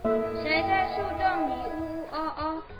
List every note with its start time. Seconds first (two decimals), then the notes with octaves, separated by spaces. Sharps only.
0.05 A#3 E4 A4 D#5 E5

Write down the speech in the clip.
：“谁在树洞里呜呜哦哦？